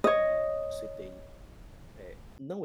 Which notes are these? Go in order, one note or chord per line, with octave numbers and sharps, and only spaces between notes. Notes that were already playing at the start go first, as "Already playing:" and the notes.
C#5 D#5